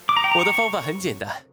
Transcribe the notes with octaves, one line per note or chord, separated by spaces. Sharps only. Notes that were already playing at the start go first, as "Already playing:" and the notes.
D6
A#5
G5
A#5
C#6